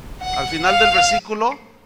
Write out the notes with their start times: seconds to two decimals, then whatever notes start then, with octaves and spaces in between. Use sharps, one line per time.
0.21 F#5
0.65 F5